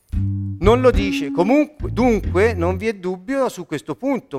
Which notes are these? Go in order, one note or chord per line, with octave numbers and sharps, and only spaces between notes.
G2
A2
C#4
A1
F#1
F2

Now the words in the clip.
Non lo dice. Comunque, dunque non vi è dubbio su questo punto.